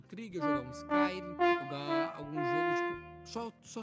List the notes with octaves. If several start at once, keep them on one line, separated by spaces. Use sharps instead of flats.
D4
D4
F4
E4
F4